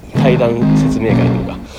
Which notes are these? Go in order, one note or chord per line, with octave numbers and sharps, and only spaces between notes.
C3 D#3 G#3 B3
D#3 G#3 C4
B2 F#3 A#3 C#4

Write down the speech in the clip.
対談説明会というか、